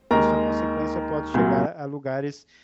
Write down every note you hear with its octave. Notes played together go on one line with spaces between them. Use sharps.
D#2 D#3 G#3 A#4 A#5
C2 A#2 F#3